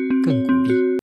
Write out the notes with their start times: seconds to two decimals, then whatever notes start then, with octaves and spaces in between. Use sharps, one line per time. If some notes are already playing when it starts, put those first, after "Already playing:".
Already playing: C4 F#4
0.10 C4
0.30 C#5
0.49 C4
0.70 F#4